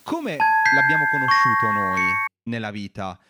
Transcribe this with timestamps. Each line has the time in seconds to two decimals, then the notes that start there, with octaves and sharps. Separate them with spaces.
0.40 A5 G#6
0.65 G6 B6 C7
1.28 C#6 A#6
1.97 C#7